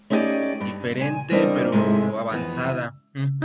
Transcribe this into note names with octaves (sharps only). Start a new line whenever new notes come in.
A3 C#4 D#4 E4 G4 D5
G2
A#2 G#5
E2 G3 A#3 C4 D4 D#4
G#2 C3 G#3 E5
F2 E3 B3